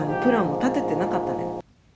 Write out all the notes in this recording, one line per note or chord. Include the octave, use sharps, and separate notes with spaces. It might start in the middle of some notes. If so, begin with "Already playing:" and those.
Already playing: A#1 G#2 F3
G4